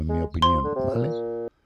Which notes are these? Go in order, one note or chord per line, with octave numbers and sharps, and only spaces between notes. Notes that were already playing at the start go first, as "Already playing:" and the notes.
G#3
F3 C6
D3
C3
A#2